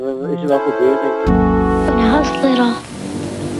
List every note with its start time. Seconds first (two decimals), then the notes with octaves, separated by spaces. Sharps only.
0.17 F3
0.50 C#4 E4 A4 C5
1.27 G#1 D#2 E3 F#3 A#3 C#4 F#4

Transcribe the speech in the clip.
Dat is wel gebeurd, denk ik. When I was little,